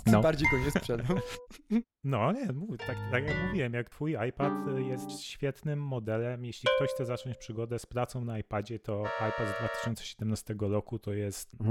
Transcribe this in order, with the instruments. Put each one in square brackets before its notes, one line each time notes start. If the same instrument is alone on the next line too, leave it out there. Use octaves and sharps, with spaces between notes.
[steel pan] F5
[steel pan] A#5 B5 [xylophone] C7
[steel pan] B4
[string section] G#1 G#2 [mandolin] A#4 A5
[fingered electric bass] F1 C3 F#3 [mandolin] D4 C#5 B5
[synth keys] C#3 G3 D4 G4 G#4
[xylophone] C5 D5 C6 D7
[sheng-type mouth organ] A#4 C#5 D5 E5 A#5